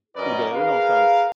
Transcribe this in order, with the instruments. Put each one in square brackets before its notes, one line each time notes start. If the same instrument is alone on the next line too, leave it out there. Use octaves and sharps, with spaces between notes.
[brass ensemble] F#2 C#4 A#4 B4 D5 D#5
G#4 A#4 B4 F5